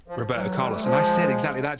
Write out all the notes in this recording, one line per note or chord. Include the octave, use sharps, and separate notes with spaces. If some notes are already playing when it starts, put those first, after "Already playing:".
F3
E3 F#3
E3 G3
A3
F3 G#3